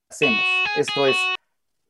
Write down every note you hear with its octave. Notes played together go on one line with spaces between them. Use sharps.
F#4
G#4
G#4
F#4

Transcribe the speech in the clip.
hacemos. Esto es,